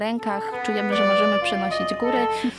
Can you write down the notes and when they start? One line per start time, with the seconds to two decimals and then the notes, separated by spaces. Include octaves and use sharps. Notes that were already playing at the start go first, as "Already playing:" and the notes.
0.19 A4
0.52 B3
0.92 D5
1.41 F4
1.71 D#5
2.04 A4